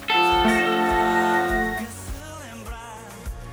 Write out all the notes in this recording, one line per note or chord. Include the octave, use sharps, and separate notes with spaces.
F3 A4 F#5
A3 A#6